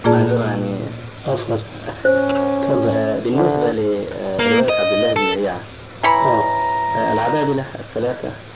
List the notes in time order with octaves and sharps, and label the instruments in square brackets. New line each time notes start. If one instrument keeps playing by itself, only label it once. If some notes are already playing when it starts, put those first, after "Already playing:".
[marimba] A#2 A#3 F4 G#4 D5 A5
[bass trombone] C#4 [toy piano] C5
[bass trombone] D3
[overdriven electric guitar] A#3
D#5
A4
[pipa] E3 C#5 B5 [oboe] A#5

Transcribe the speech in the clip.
معذرة يعني. عفوا. تفضل. آه، بالنسبة لرواية عبد الله بن رياعة آه. آه، العبادلة الثلاثة